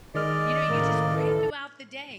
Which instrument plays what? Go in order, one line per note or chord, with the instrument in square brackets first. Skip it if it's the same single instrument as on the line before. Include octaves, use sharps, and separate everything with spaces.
[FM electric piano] D#3 F6 [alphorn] G#3 [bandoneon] D5 D#5
[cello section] A2 C#3 A3 [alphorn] A#3
[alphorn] E3 [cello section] A4